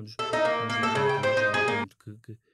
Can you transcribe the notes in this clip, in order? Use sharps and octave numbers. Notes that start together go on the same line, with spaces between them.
A4
D#4
A#3
A#3
A4
C#3
G5
C5
D#4
G#4
A#3